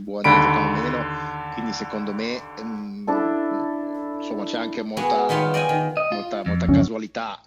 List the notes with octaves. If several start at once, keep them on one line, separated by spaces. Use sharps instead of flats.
D#2 D3 B5 D7
D4 E4 A4
A#3 B3 F#4 G#4
D#3 B3 D#4 F4 C#5
D5 D#5 G5 G#5
D#3
D#5
F4
F2
C#2 F#2 C#4